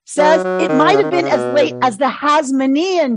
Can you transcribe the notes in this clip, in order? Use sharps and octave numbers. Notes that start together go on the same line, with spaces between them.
F#3
F#3
D#3
C#3
D#3
C#3
C#3
B2
B2